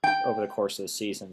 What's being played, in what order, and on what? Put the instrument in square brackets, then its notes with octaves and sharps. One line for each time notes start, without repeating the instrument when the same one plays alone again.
[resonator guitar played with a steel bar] G5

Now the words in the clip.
over the course of the season.